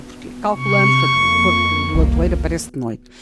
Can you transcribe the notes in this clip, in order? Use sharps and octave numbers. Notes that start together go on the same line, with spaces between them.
C3 C#6 F6 G6
F2 A#3
F1 C2 D#3